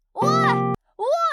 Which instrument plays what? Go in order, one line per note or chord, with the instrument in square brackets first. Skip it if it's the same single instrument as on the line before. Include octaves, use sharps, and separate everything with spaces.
[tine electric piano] C3 F3 A#3 G4
G4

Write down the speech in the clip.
喂喂